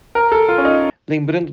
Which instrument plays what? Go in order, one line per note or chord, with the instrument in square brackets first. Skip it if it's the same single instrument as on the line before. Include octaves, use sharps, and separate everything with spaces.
[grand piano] A#4
A4
F4
C#4
D#4